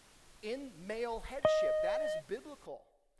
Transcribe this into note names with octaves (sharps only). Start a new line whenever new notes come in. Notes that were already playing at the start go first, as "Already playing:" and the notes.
D#5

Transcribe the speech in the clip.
in male headship. That is biblical.